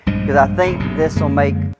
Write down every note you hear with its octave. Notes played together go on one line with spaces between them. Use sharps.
A#1 G2 F3 G#3
D1 A2
F#1 B1 G2 C3
F#2 D3 G#3 A#3